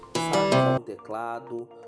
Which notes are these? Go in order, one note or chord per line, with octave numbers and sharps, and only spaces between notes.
E3
G3
C3